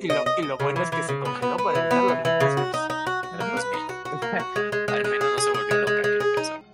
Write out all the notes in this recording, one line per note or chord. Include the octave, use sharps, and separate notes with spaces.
D#5
D#5
D#5
C#3
E3
E3
C#3
B3
B3
B3
E3
B3
E3
E3
C#3
F#4
D#4
D#4
F#4
F#4
A#3
B4
D#4
F#4
F#4
A#3
F#4
G#3
G#3
G#3
G#3
G#4
G#4
G#4
G#3
G#3
G#3
G#4
D#4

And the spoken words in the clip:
Y lo, y lo bueno es que se congeló para evitar las mutaciones. Pero pues mira, al menos no se volvió loca, quiero pensar.